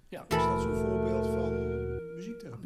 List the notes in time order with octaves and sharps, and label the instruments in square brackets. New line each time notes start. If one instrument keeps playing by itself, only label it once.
[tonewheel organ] D2 A#2 F#4 [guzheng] E3 A4 B5 [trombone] A3 [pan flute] A#4